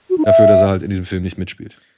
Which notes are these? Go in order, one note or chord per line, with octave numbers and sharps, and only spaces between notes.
F#4
D#4
E5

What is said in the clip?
dafür, dass er halt in diesem Film nicht mitspielt.